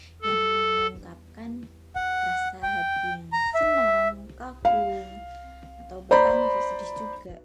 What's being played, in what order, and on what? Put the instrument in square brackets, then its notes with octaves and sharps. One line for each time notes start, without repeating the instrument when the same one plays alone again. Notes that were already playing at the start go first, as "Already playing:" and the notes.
[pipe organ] A4
[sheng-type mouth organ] F#5
G5
A#5
E5
[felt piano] F5
C5 D5 A#5 B5